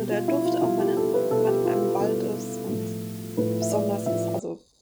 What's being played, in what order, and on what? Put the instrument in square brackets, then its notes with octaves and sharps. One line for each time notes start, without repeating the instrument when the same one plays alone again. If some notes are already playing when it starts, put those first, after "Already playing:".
Already playing: [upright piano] B2 G3 G4
F4
E4
F4
B2 G3 F4
G4
A4
B4
B2 G3 A4
G4
F4
G4
B2 G3 A4
A2 F3 A3
A2 F3 A3 B4
E5
D5
A2 F3 A3 E5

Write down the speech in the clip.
Und der Duft, auch wenn man in einem Wald ist und besonders ist, also